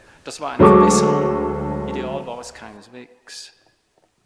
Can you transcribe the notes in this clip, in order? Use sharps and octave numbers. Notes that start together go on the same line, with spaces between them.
D2 F#3 G#3 A4 C#6 D6